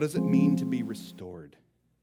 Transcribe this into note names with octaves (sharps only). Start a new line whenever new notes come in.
F3 G#3 C4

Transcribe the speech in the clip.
does it mean to be restored?